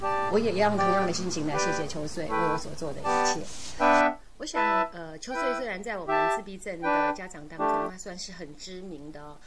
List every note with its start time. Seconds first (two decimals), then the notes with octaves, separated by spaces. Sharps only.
0.02 G4 D5 A5
0.78 G4 D5 G5
1.53 G4 B4 D5 G5
2.28 A3 E4 B4 G5
3.04 B3 G4 D5 A5
3.80 B3 D4 B4 E5 G5
4.55 E4 B4 E5 A5
5.31 E4 B4 G5
6.08 G4 E5 A5
6.83 D4 B4 G5
7.59 A3 D4 G4